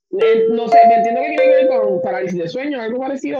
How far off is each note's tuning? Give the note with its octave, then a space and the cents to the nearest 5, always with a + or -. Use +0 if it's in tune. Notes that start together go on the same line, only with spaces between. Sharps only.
A4 +35
F5 -20
C5 -10